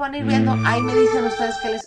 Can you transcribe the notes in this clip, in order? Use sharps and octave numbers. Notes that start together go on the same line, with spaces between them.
A2
D6
A4
G5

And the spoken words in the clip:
van a ir viendo. Ahí me dicen ustedes qué les